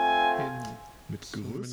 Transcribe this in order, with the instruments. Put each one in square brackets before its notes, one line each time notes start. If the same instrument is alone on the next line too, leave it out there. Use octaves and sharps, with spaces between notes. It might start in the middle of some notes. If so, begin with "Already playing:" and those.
Already playing: [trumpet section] A3 C4 F4 G#5